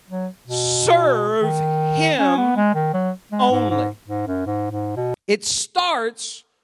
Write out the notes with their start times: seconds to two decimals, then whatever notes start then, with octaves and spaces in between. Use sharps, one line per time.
0.10 F#3
0.47 B2
1.42 D#3
2.18 C#4
2.37 B3
2.56 G#3
2.75 D#3
2.93 F#3
3.32 G#3
3.51 G#2
3.70 G#2
4.08 G#2
4.27 F#2
4.46 G#2
4.71 G#2
4.96 B2